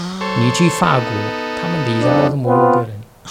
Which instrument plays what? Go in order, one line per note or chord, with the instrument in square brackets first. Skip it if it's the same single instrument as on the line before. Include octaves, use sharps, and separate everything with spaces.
[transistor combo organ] A4 C5 C#5
B3 D#4 A4
[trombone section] C2 F2 D4
B3 C4 F4